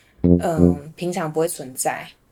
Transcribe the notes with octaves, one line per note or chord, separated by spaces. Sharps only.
F2
F2